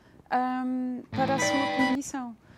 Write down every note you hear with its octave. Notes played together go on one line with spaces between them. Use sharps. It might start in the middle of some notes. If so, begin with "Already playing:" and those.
A2 E3
D#4 B4 D5 G5 B5
C4 B5